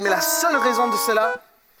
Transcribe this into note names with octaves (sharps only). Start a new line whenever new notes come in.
D#4 E4
C#4 A#4 C#6
B4 G5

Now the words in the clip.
Mais la seule raison de cela,